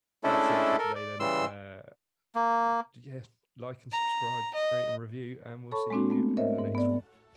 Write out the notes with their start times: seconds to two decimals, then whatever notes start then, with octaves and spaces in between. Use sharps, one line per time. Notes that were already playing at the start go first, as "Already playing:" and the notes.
0.24 G#3 A3 C#4 D4 E4 A4
0.78 A4 A#4
0.95 D5
1.20 C#3 E3 G3 C6 E6
2.35 A#3
3.92 A#5
4.55 D#5
5.72 A4 C#5 A5 B5 C#6
5.90 G#3 A#3 C4 D4 F#4
6.10 A3 B3 C4
6.37 A#4 C5 C#5 D#5 E5
6.59 G#2 A#4
6.75 B3 D5